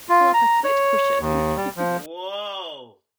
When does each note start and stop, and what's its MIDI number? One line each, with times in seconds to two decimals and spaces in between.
0.09 0.32 65
0.34 0.60 82
0.64 1.19 73
1.20 1.56 39
1.56 1.69 55
1.77 1.97 53